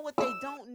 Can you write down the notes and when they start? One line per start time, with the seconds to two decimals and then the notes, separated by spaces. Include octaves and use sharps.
0.18 E6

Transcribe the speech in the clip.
what they don't